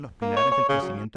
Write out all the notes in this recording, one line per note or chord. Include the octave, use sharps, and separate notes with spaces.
A#3
C#5
C#5
C#3
F#3